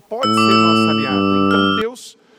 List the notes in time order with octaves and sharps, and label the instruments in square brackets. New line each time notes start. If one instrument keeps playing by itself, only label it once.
[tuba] A2 [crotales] E6
[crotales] D6
E6
[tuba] G2
[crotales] F6